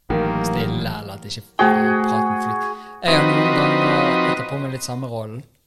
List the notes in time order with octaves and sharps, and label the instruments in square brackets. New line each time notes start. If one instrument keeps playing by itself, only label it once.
[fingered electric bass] A1 [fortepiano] D#3 [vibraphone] F#3 G4 [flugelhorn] A#3
[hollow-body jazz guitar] A3 C5 G5 [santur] F#4 G#4
[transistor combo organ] F3 C4 D#4 F#4 B4 D#5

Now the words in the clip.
stille, eller at ikke eh, praten flyter. Jeg har noen ganger Jeg tar på meg litt samme rollen,